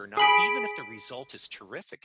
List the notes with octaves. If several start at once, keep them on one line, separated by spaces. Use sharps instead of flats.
G#4 B5 D7